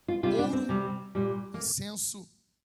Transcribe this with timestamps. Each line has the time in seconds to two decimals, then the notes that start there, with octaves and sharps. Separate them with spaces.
0.08 F4
0.23 C3 G3 F4
0.39 D4
0.53 C4
0.69 C3 G3
1.15 A#2 G3
1.54 A#3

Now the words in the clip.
ouro, incenso